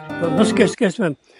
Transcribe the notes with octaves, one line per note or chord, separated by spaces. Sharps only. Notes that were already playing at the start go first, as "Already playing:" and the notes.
Already playing: D#3
D#2 D4
C4
F3 A3
G3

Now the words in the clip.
ya nasıl kes kesmem?